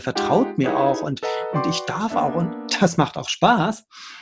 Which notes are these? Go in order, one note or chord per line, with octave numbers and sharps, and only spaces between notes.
G#3 D#4 F4 G4 F#5 G5
D#4 E4 G4 G#4 B4 C#5
A4 B4 D#5 F#5 A#5
F#4 B4 D5 G5 C6 D6
A#3 B3 D4 E5